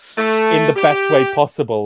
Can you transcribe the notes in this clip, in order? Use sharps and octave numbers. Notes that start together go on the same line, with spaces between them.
A3
G4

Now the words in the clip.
in the best way possible.